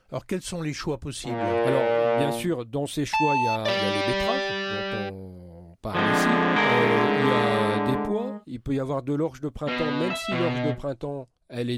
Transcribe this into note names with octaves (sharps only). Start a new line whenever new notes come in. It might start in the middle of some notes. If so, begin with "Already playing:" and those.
A#2
A5
G4 D5
A2 D3 F3 G#3 C4
G#3 G#4 A#4
B2
E5
B2